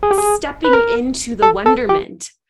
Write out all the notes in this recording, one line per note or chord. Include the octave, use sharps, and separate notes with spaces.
G#4
G4
G#4
B4
A#4
A4
A4
G4